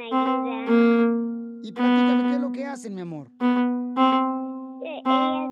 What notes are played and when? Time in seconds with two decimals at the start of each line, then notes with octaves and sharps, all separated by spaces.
0.12 C4
0.67 A#3
1.77 B3
3.41 B3
3.97 C4
5.06 C4